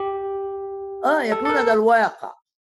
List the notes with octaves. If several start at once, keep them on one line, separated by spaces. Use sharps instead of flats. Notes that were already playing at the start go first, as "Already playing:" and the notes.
Already playing: G4
A4
A4
A#4